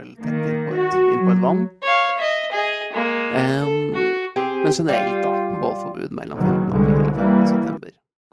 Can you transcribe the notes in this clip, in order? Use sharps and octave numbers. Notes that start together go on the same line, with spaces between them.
D#3 A#3
F#4
F#3
C#5 F5
D#5 E5
G#4 D#5
G#3 A#3
A4
F#4
C4 G4 G#4
G3 F4
F#1 B2 D#3 F#3
C2 B2 D3 G#3
E3 G3 A#3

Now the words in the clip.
tett innpå et, inn på et vann. Um, men generelt, da, bålforbud mellom 15. april og 15. september.